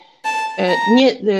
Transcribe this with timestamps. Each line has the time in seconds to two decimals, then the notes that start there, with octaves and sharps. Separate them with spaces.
0.25 A5
0.68 A#5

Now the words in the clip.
nie,